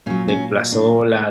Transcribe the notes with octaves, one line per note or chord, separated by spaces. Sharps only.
A#2 F#3 C#4
C#4
D4